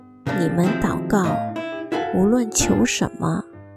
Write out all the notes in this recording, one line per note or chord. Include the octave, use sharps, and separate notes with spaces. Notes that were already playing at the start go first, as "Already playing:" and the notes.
C#3 A#3 C4 D4
D#3 F3 F#3 G#3 C4 E4
A2 D#5 F5
E4
E4 F#4 A4 F5 G#5
A#2 D4 F4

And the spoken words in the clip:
你们祷告。无论求什么，